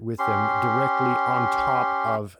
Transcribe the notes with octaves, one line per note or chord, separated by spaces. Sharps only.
C#4 G4 C6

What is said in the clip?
with them directly on top of